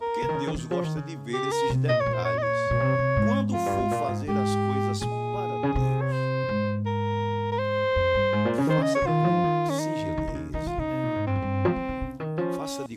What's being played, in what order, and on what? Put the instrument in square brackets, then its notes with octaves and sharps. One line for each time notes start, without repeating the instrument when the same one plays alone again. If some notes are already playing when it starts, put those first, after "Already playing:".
Already playing: [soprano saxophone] A#4
[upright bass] C#3
D#3
C#3
D#3
F3
D#3
F3
D#3
C#3
[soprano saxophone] G4
A#4
[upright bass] C3
[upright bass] A#2 [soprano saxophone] D#5
[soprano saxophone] C#5
[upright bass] A#2
[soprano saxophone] C5
C#5
D#5
C#5
[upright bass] A#2
C3
C3
G#2
[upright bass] F2 [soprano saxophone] F4
[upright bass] G2
G#2
A#2
G#2
[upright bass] G#2 [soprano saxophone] G4
[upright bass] A#2 [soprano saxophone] G#4
[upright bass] C#3
C3
[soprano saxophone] C#5
C5
[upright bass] G#2
[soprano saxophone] A#4
A#4
C5
[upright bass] F2
G2
G#2
A#2
C#3
[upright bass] D#3 [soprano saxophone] C5
[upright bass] C#3 [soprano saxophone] D#5
[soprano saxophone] C#5
[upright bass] C#3
[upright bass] D#3 [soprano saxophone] F4
[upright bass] F3
D#3
[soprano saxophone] C#4
D#4
[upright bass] D#3
D#3
C#3
[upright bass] D#3 [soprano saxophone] D#4
[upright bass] D#3 [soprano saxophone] F4
[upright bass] C#3 [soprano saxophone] D#4
[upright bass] C3
A#2
G#2
[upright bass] G2 [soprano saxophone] C4
[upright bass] F2
G2
F3
F3
D#3
C#3
D#3
[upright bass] F3 [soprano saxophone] C#4